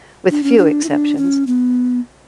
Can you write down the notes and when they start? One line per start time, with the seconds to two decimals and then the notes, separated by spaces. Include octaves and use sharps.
0.31 D4
0.43 C#4
0.58 D4
0.84 E4
0.89 D4
1.17 C#4
1.47 B3